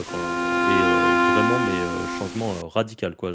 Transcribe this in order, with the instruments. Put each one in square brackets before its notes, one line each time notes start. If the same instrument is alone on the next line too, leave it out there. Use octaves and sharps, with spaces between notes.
[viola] C4 F4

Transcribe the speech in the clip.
euh, quand... et euh, vraiment, mais euh, changement radical, quoi.